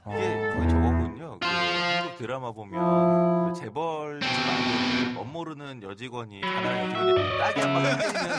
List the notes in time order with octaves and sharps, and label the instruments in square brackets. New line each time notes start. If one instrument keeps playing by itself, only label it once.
[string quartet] A4
E2
[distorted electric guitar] F4 C5
[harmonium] F3 E4
[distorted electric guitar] B2 C4
[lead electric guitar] F#3 [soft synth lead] B5
[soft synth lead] D#4
[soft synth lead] F#4 [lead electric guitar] E5
[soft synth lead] G2 [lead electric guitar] D5 D#5
[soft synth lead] C#5
[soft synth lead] C#3 [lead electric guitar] B3 E5